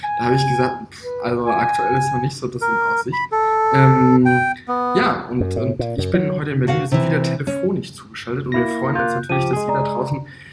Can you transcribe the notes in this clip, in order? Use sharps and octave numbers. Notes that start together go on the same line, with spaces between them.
G#5
B4
G#5
A#4
B5
A4
G5
B3
F#2
A2
A#2
F#2
F#3
D2 F#4 F5 F#5
C3 E3
C#4
A#3 E4 A#6
A#3 F4 F#6 G6
F3 G4 D#7
G#3 G#4
D5 A#5